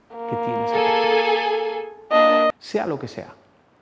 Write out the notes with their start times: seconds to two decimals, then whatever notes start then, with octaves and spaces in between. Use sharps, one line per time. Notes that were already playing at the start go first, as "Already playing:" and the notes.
0.16 A#3
0.74 G#4 A4 G#5
2.12 A#3 D4 D#5